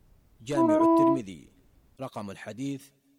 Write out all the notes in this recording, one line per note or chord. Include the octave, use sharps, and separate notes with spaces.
E4
D#4
E4